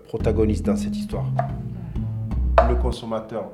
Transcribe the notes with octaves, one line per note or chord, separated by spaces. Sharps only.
E1
G#3
C3
A#1
A2
B1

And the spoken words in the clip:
protagonistes dans cette histoire. Le consommateur